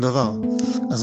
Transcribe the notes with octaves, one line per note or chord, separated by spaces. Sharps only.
A3
B3
C4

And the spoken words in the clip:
דבר. אז